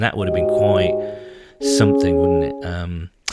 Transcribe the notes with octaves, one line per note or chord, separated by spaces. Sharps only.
G#2 F#4 G4 D#5
C#4 G#4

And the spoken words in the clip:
That would have been quite something, wouldn't it? Um,